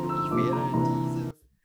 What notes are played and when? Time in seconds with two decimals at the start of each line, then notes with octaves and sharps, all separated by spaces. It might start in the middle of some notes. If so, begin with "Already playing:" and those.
Already playing: D3 F3 C4 A#5
0.09 E6
0.31 C3 F3 A#3 D4 D6
0.53 A#5
0.73 C3 E3 A#3 D4 A#5